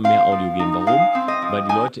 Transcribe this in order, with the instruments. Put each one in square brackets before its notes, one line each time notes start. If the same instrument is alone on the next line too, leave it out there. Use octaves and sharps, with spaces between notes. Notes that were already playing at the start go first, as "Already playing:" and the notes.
[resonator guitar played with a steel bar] C4 F5
F3
D#4
G#3 F5
C4
D#5
F3
D#4 G#5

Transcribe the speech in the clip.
mehr Audio geben. Warum? Weil die Leute